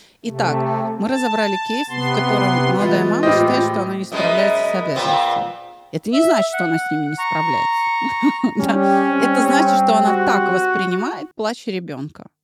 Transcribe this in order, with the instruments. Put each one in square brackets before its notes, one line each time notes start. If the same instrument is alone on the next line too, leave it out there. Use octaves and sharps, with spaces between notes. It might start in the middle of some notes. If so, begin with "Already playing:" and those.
[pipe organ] C3 A3
A5
C3 B3 C6
[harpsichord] B2 E3 G#3 [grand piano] B3 [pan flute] F4
[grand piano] A2 C4 G4 [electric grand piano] D#5
[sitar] F#2 B2 G#3
A#2 B3 C4
[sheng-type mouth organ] E5
F#5
A#5 C#6
[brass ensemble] G3 G4 [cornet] C#4
[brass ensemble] G3 C4
[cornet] F#4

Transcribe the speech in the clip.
Итак, мы разобрали кейс, в котором молодая мама считает, что она не справляется с обязанностями. Это не значит, что она с ними не справляется. да? Это значит, что она так воспринимает плач ребенка,